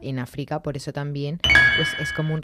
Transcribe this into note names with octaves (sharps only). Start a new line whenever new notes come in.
F#7
C#7
G#6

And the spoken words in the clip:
en África, por eso también pues es como un